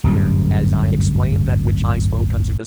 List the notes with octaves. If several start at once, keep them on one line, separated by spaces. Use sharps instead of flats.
D1 G1 F#2 G3